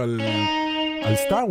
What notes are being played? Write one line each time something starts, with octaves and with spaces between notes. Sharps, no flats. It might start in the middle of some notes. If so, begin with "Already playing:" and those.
C#4
D#4
C#4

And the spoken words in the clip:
על, על סטאר